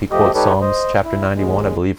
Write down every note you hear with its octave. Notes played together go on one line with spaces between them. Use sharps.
F3 A3 G4 D#5
G3 D#4 G4 A4 B4 C#5
C5 D#5
E4
D#2 G#3